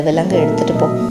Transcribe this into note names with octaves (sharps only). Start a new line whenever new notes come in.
A3 C4
A#2 F#3 D#4 A4 A#4 E5
A4
B2 F#3 A3 B3 A4 D#5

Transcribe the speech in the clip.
விலங்கை எடுத்துட்டு போ